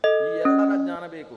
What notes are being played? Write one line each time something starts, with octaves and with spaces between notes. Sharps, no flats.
A4 D#5
C#4